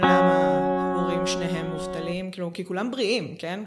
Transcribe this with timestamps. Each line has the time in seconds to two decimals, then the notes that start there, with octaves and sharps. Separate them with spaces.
0.03 F#3 C#4